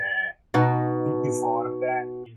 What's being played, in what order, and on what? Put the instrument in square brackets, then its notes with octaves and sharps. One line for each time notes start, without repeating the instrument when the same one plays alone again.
[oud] B2 D#4 F#4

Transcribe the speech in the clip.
è il più forte, il